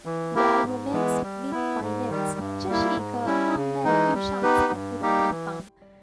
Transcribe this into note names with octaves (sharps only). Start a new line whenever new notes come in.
E3
A#3 E4 G4 A#4
G#2
E3 G#3 B3
G3
B3 E4
G#2
D#3 G3
G2
G3 A#3 E4
G#2
G3 C#4 E4
C#3
E3 G#3 D#4
G3
B3 D#4 G4 B4
G2
G3 A#3 D#4 G4
E3